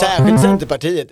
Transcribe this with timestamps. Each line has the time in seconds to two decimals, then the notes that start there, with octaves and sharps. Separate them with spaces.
0.18 C3
0.24 G#3
0.30 A3
0.36 C3
0.42 G3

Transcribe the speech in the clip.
Särskilt Centerpartiet.